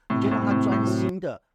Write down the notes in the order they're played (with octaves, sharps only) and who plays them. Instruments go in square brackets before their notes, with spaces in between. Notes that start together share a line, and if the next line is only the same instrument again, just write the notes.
[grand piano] A2 [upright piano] C3
[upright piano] C4
[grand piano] A2
[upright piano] C4
[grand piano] A2
[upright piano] C3
[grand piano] A2 [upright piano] C4
[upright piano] F#3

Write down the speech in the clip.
你就让它专心的。